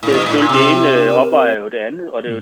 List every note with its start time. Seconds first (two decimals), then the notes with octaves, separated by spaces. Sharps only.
0.03 A2 E4
0.14 G2
0.26 A2
0.38 A#2
0.49 C3
0.97 D4
1.08 A#4
1.20 A#4
1.32 A#4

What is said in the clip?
Det er selvfølgelig det ene øh, opvejer jo det andet, og det er jo mm.